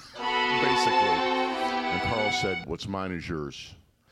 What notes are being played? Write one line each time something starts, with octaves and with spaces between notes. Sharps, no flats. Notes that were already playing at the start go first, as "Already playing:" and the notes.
B3 F#4 A4 B5
A5
C4 F#4 A4
G5
B3 E4 G4 G5
F#5